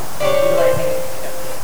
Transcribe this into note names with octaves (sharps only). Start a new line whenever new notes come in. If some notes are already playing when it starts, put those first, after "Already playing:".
D4 G4 C#5
C5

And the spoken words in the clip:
utilizing